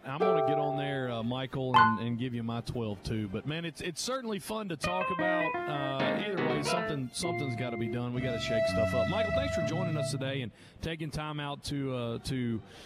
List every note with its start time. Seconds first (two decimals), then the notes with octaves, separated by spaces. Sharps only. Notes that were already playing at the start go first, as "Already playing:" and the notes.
0.20 G4 A4 E5 G5
1.74 A5 C6 F#6
4.84 D#5
5.01 C5
5.19 D#4
5.41 B4
5.54 F4
5.74 D#4
6.00 D#3 G#3 A#3 C4 D4 D#4
6.19 G#3
6.37 C3 G#3 B3 F#4
6.50 D2 F#4
6.65 A#4 B4 E5 F5
6.77 A3
7.23 A#2 F4 C7
8.17 C#2 A#2 E5
8.68 F#2
9.29 D#2 G#2
9.62 A#2 D3 A3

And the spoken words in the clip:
I'm going to get on there, uh, Michael, and, and give you my 12 too. But man, it's it's certainly fun to talk about. Uh, either way, something something's got to be done. We got to shake stuff up. Michael, thanks for joining us today and taking time out to uh, to